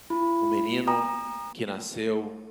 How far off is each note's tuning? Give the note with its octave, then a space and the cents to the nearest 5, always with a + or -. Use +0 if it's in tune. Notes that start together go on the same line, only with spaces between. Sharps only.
E4 +40 B5 +0
G5 +45 A#5 +15 D#6 -35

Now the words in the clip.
O menino que nasceu